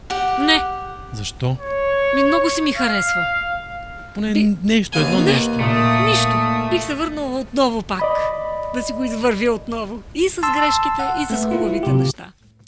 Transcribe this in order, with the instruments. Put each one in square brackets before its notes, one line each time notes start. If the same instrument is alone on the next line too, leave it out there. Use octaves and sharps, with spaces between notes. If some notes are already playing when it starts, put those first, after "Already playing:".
[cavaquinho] G4 F#5
[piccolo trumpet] C#5
F5
[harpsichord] D#2 F5 G#5 [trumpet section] B3
[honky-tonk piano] A#2 [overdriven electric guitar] A3 [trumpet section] D#6
[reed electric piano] D5 D#5 B5
[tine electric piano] A5 C6 E6
F#5
A3 B4
E4 F4
C3 G4